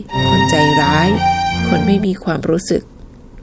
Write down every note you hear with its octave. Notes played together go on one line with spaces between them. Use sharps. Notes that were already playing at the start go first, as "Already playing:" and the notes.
G1 F2 C3 G3 A#5
F2 D3 F3
G5
F2 F3 A#3